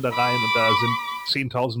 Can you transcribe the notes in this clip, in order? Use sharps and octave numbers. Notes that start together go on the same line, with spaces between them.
B5 D6